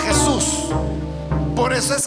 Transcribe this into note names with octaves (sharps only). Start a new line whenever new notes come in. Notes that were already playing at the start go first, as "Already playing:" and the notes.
Already playing: C#2 D#4 E4
C#2 B2 D4
C#2 C3 D#3
C#2 C3 D#3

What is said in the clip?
Jesús. Por eso es